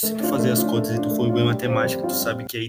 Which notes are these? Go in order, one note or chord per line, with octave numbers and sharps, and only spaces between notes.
A3
D4 F4
A3
D4 F4
A3
D4 F4
A3
D4 F4
G3
C4 F4 C5
G3
C4 F4 C5
G3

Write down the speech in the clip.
Se tu fazer as contas e tu for bem em matemática, tu sabe que aí